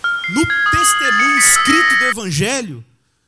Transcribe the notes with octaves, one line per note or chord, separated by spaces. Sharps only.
F6
C7
G#6
D#6
F#7
A6
C#7
B6
E6
A#6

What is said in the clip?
no testemunho escrito do Evangelho